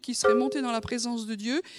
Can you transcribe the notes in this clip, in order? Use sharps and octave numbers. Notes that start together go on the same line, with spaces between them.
G#4 C5 F#5 D6 F6